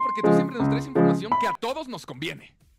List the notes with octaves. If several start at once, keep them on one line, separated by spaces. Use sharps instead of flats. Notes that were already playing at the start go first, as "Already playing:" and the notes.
Already playing: C6
C#3 F3 G#3
C#2
C#3 F3 G#3
B5